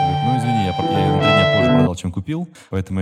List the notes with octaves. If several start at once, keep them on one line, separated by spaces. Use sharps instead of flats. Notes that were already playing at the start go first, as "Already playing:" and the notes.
Already playing: D3 G5
G5
E3
D3
D3
D3 E5
B2
D3